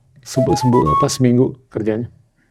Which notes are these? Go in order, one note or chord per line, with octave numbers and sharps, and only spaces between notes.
E5
G#5
A5
B5
C#6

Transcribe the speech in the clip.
Sebu, sebu, apa seminggu kerjanya?